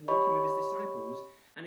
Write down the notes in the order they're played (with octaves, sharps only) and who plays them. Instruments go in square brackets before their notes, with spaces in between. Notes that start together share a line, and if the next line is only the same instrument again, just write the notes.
[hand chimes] G4 C#5 D#5 B5 C#6